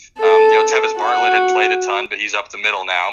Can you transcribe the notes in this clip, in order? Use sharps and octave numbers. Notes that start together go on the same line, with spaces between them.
A4
F#4